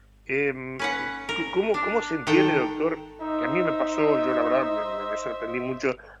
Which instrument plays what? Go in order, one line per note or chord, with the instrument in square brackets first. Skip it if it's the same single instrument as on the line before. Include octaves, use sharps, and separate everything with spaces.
[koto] C#4 B4 F#5
A#4
D4
D#3 A4 F#5 G5
[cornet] D#4 [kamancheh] C5 E5 [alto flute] D#5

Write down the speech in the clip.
eh, ¿cómo, ¿cómo se entiende, doctor, que a mí me pasó, yo la verdad me, sorprendí mucho,